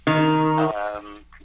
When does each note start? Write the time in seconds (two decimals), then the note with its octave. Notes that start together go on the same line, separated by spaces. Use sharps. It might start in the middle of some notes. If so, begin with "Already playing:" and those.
0.07 D#3